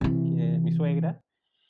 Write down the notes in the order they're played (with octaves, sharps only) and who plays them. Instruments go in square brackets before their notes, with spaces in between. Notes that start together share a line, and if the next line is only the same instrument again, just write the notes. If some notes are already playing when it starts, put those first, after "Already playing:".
[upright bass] C3 E3